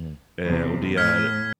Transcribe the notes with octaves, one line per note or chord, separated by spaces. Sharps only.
E2 C3
A2 F6 G#6 B6